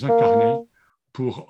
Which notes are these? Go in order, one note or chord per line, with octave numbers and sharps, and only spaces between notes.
A#3